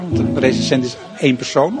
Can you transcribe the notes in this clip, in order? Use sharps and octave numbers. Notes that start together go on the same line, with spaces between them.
A1 E2